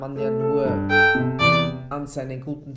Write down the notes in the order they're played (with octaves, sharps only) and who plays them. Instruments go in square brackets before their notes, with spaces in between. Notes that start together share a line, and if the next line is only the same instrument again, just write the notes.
[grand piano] A3
A4
G2
[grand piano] A4 [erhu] G5
[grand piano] C3
[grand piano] E2 [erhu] D5